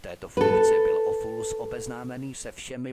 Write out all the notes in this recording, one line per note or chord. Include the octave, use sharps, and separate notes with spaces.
A4 B4